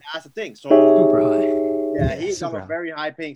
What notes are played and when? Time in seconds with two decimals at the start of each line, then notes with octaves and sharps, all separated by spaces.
0.70 D#4 G4 G#4 C#5 E5